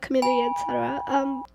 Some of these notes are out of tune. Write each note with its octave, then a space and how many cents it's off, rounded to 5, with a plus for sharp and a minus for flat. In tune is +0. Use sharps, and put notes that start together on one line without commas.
G#5 -45 B5 -25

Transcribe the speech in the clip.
community, etc. Um,